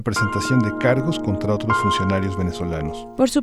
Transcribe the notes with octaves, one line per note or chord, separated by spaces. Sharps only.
A#2 G#3 D#4 C6 F6
A#2 A#3 F4 G#4 C6 F6